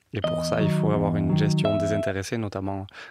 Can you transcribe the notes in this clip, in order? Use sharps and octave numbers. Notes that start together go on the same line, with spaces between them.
E2 D#5
D#3 F#3
E2
D#3 F#3
E2 E5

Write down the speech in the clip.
Et pour ça, il faut avoir une gestion désintéressée, notamment